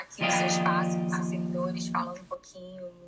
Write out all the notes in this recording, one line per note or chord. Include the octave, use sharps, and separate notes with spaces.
D#2 F3 D5 D#5 F5 G5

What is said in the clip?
aqui no seu espaço, com seus seguidores, falando um pouquinho